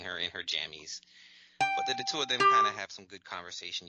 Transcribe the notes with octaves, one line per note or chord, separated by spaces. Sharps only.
G5
G4